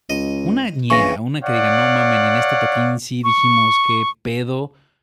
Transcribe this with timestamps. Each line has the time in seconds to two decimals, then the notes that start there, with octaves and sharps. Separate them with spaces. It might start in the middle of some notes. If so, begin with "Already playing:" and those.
0.10 C#2 D#5
0.90 A#1 C#3 E3 C#6 A#6
1.44 C#5 D5 F5 F#5
3.24 C#6